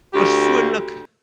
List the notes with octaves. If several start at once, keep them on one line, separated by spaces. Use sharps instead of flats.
D2 G4